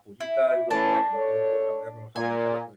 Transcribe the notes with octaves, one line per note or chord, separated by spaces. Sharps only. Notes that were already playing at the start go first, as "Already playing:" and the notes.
E4
E3 A3 C#4 D4 A5
A4 C#5
A#2 G#5